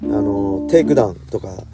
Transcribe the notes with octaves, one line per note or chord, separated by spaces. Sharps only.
A3 D4 F4
A3 D4 F4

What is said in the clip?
あのテイクダウンとか